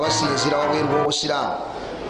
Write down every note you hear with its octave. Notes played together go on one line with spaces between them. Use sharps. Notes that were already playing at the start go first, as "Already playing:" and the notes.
B1 E3 A#5 C#6
F2 G#2 C#3 A3 F5 D6
G4 B4 F5 B5 C6
F#2 G3 F#4 E6
C#2
E2 G3 E4 B4 D6